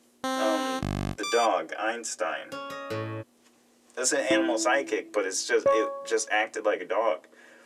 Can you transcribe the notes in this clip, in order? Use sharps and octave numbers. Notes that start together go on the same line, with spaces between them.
C4
G1
D6
C#4
D#5
A2
E4
C#5